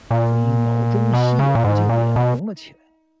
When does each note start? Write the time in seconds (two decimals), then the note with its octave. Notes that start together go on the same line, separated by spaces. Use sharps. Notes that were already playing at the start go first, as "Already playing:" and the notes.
0.11 A#2
1.13 B2
1.39 C#3
1.55 A#2
1.64 G#2
1.89 A#2
2.16 B2